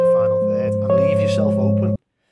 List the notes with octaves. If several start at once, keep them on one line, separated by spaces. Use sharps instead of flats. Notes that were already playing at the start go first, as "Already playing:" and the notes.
Already playing: F3 C5
G#2
G#3
G#2
F3 C#5
G#2
G#3
G#2